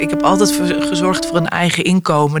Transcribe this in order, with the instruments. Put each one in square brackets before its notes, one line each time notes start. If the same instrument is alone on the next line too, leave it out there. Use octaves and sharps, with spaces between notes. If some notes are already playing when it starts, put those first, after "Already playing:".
Already playing: [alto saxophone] D4
D4
E4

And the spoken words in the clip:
Ik heb altijd gezorgd voor een eigen inkomen.